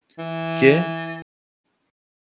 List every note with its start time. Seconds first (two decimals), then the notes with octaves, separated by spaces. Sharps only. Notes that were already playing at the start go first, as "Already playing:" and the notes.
0.19 E3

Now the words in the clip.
Και...